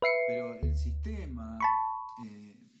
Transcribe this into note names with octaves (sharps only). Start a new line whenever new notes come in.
B4 E5 C7 C#7
D2
A5 B5 C#6